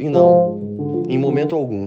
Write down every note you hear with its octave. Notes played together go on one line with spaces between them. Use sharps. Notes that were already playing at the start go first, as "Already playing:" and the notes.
G#2 F3
G#2
G#3
G#2
D3
F3
F3
D3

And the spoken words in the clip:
E não. Em momento algum.